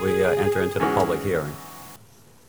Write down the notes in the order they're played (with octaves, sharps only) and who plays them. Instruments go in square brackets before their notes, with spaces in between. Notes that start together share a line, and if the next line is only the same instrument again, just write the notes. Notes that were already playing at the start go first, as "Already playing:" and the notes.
Already playing: [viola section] G#4
[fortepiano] G#2 E3 G#3 C#4 F#4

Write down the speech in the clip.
we uh, enter into the public hearing.